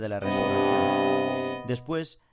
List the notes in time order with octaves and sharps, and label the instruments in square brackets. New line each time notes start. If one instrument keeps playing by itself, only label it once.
[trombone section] G2 [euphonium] C3 [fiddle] B3 D#5